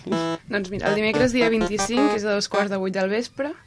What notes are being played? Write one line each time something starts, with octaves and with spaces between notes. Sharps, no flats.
E3 E4
D#3 D#4
D3 D4
E3 E4
F3 F4
G3 G4
G#3 G#4
G3 G4